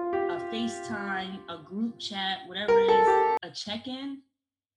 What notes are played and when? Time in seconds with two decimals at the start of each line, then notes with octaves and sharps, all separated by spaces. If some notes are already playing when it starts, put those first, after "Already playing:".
Already playing: F4
0.13 G4
2.68 A#4
2.88 A4
3.07 G4